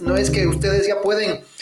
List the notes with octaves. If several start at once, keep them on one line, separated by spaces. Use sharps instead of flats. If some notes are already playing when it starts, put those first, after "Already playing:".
C#2 C4
C3 D#3
C#2